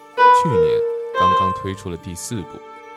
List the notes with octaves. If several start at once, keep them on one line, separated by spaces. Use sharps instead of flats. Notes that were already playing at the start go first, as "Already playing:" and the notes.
B4
A#4
C5